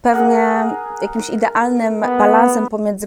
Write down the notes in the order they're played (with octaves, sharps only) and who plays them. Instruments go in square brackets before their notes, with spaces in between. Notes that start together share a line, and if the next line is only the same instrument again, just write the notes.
[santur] G#4 A#4 F#5
[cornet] B3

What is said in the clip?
pewnie jakimś idealnym balansem pomiędzy